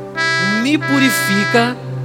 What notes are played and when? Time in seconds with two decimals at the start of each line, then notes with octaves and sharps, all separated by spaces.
0.17 E4
0.82 E4